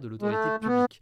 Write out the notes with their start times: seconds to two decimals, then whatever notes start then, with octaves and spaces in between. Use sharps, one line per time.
0.22 G#3
0.31 A3
0.62 A3
0.67 B3